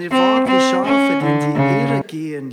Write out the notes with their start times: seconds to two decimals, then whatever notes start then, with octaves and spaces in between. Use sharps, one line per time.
0.11 C4
0.48 C4
0.85 C#4
1.23 D3
1.55 C#3